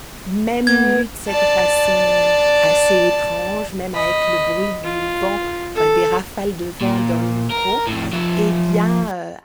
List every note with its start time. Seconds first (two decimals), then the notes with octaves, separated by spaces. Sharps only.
0.67 B3 G#6
1.29 D5 A5
3.95 D#5 B5
4.84 F4
5.75 A4
6.81 A#2
7.51 A#4
7.87 F2 A2
8.13 F3 E5